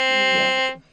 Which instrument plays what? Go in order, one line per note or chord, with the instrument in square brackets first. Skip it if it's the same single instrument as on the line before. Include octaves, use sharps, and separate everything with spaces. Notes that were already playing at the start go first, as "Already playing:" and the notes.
Already playing: [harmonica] C4